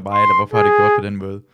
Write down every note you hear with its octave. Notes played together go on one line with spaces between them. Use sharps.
C6
G#4